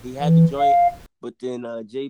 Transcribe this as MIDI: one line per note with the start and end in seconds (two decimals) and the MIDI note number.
0.22 0.44 52
0.59 0.87 77